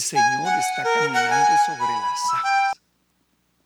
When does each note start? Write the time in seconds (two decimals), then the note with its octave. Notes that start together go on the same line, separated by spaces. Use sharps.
0.15 G#5
0.45 F#5
0.58 F#5
0.84 A#4
1.14 F#5
1.30 G#5
1.80 B5
2.29 E6
2.43 G5